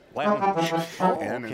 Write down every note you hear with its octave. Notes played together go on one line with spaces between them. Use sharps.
G#3
G3
E3
E3
F#3